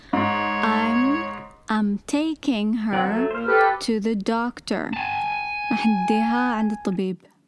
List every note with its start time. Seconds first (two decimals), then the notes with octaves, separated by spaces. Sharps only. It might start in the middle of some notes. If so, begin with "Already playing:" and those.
0.13 G#2 C#5
2.92 D#3 C4 D5 F#5
3.05 F#3 A3 A4
3.31 A#2 C5 F6
3.47 G4 A4 B4
4.93 G#5 A5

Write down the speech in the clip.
I'm I'm taking her to the doctor. راح نديها عند الطبيب.